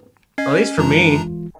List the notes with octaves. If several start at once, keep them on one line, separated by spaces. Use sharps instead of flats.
C#4 D#5 G#6 C7
F#2 E3 G#3 D4 F4 A#5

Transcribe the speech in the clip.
at least for me,